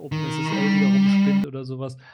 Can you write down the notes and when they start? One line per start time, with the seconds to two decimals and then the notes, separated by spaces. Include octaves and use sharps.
0.12 D#3
0.52 G3